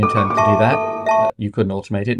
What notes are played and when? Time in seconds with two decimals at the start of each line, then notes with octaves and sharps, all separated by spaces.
0.03 A4 D6
0.17 C#6
0.30 D6
0.37 E5 A5 C#6
0.72 A4
1.06 E5 A5 C#6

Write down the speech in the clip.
intern can do that. you couldn't automate it.